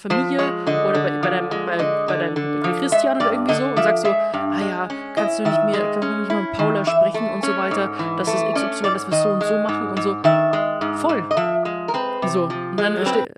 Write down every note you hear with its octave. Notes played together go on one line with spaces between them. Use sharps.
F3 C5
G#3 C#5
D3 D#5
D3
F3
G#3
D3 D#5
D3
D3
F3
G#3 E5
G2 D5
D3 D#5
F3 E5
G#3 E5
G2
G#3
C#4
E4 D#5
D#3 E5
G#3
C#4
E4
D#3
E3 E5
A3
C#4 C#5
G#2
E3
A3
C#4 D5
G#2 D5
D#3 D#5
G#3
G#2
G#2
D#3 E5
G#3
G#2
G#2
D#5
F3 E5
G#3
A#4
C4 B4
C3
F3
G#3
C4 B4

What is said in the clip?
Familie oder bei, bei deinem, bei, bei deinem, bei Christian oder irgendwie so und sag so, ah ja, kannst du nicht mehr, kannst du nicht mal mit Paula sprechen und so weiter, das ist XY, dass wir es so und so machen und so. Voll. So. Und dann Ja.